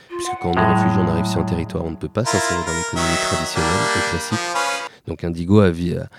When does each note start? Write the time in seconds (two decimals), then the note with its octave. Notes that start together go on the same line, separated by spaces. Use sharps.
0.10 F4
0.26 F#5
0.57 A2 F#3 G#3
2.26 E4 F4 A#4
2.66 A#4
2.96 D#3 F#3 E5
3.55 G3 A#3 D4
4.31 F3
4.55 C#4 B4 F5